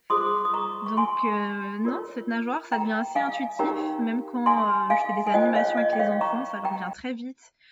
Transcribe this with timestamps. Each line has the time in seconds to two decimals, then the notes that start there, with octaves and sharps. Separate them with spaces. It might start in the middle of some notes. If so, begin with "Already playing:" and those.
0.10 F4 G#4 C5 C6 D#6
0.45 D#6
0.54 A#5 C#6
0.86 C#6
0.97 G#5 C6
1.85 F4 A#4 C#5
2.72 G5 A#5
3.15 F5 G#5
3.59 D#4 G4 A#4 C#5 G5 A#5
4.46 G#5 C6
4.90 F5 G#5
5.27 G#5
5.34 F4 C5 D#5 G5
5.55 C#5 F5
5.77 D#5
5.93 G5
5.99 C#5 F5
6.21 A#5 C#6
6.65 G5 A#5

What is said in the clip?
Donc euh, non, cette nageoire, ça devient assez intuitif. Même quand euh, je fais des animations avec les enfants, ça leur vient très vite.